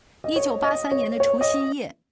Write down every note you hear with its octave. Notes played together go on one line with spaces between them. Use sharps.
D#5
C#5
D#5
C#5
C#5
D#5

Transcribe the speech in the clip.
一九八三年的除夕夜。